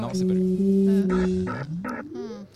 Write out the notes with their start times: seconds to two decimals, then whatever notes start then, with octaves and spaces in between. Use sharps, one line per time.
0.13 F#3
0.58 G3
1.04 F#3